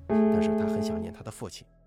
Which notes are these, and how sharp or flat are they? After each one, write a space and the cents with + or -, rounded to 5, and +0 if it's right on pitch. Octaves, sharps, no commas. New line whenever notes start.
A3 -15 G#4 -25